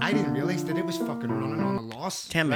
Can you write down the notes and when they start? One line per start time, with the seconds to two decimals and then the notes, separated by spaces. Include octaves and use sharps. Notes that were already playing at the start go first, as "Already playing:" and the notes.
Already playing: A#3
0.12 D3
0.42 F3
0.71 E4
1.00 A#3
1.29 A2
1.59 G3